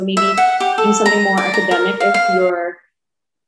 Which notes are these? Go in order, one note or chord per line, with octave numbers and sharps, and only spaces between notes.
E5
F#5
G4
A4
A#5
D5
A#5
A#4
F5
F5